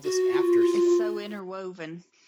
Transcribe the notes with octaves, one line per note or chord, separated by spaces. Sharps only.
F#4
F4
F4